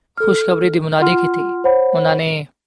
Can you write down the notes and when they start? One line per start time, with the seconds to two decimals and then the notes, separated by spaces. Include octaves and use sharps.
0.18 A4 F6
1.01 F4 F#5 C6 F6
1.64 C5 C#5 F#5 B5